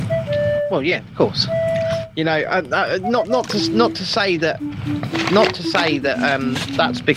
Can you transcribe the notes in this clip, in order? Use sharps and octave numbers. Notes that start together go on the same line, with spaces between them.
E5
D5
E5
F#5
E5
E5
E4
D4
D4
E4
F#4
E4
D4
E4
D4
B3
B3
C#4
B3